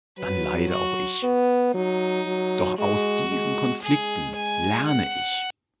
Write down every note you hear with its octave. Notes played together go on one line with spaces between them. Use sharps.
F#3 B4
F#4
B3
F#3 D#4
F#3
G#3 F#4
G#3
G#3 G#4
G#5
F#5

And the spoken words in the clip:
Dann leide auch ich. Doch aus diesen Konflikten lerne ich